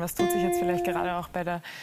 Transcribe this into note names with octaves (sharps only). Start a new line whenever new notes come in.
F4